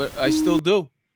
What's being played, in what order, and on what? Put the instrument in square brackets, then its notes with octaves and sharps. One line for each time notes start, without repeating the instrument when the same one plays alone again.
[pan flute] D#4